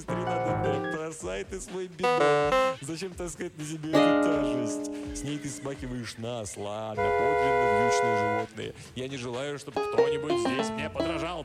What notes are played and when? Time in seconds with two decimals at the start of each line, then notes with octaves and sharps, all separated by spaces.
0.08 A#1
0.26 F#5
0.47 G#1
0.64 G4
0.84 G#6
2.03 B3
2.20 D3
2.52 C4
3.93 G#3 D4 D#5 F5
6.97 G#4 B4 F5
9.76 G#4
9.98 A#4
10.30 F4
10.45 C4
10.59 A3
11.00 E4